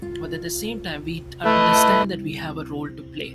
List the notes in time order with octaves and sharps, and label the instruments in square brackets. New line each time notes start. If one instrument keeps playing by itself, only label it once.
[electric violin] A3 D#5 [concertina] E4 A4 B4